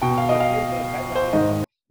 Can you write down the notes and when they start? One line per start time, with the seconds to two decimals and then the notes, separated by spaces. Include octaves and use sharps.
0.02 B2 G5
0.18 F5
0.29 D#5
0.41 F5
1.15 C5
1.33 G#2 D#3 D#5